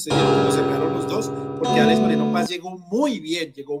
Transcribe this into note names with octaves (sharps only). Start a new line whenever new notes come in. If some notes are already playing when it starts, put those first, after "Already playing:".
C#2 G2 A#2 F4 A#4 G#5
D2 B3